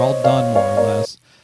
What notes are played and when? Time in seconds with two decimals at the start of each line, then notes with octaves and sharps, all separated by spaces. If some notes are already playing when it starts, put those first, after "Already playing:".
Already playing: C5 C#5 D#5
0.24 C#5 F5
0.55 C#5 F5
0.77 A#4 C#5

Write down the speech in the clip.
all done, more or less.